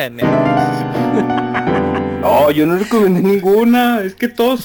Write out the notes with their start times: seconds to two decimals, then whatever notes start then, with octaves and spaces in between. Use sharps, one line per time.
0.21 C3 D#3 G#3 B3 D4 D#5
0.32 E5
0.45 F5
0.57 F#5
0.94 B2 F#3 A#3 D4
1.30 F#5
1.54 F#5
1.66 F2 D3 G3 B3 G5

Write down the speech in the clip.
de Netflix. No, yo no recomendé ninguna. Es que todos.